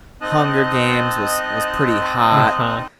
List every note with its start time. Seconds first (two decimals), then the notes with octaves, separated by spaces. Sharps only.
0.21 C4 D#4 D#5 A5 D#6 F#6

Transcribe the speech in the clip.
Hunger Games was was pretty hot, uh-huh.